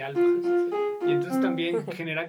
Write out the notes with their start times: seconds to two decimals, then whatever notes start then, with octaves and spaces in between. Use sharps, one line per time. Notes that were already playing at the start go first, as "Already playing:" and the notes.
0.15 F4
0.44 F4
0.72 G#4
1.01 F4
1.30 C4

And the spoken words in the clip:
alma. Sí, sí, sí. Y entonces también genera